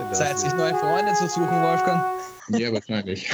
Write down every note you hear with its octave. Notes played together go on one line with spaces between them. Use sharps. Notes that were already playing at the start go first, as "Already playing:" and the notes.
Already playing: F#4
F#4
G#4
F#4